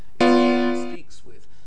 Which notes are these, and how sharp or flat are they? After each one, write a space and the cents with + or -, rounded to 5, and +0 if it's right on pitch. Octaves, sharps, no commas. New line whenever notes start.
B3 +0 F4 +0 D5 -35